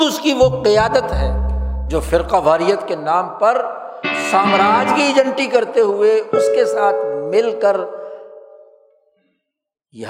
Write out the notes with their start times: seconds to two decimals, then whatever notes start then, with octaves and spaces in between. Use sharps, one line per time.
0.42 C3
0.79 E3
1.12 C2
4.04 D4 F#4
4.45 G#3 D4 G4 D5
6.33 A4 C#5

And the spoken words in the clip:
اس کی وہ قیادت ہے جو فرقہ واریت کے نام پر سامراج کی ایجنٹی کرتے ہوئے اس کے ساتھ مل کر یہ